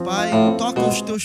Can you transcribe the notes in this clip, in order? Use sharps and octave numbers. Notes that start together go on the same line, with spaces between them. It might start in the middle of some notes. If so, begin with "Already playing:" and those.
Already playing: F3 C4
F4
A2
C4
B2 G#3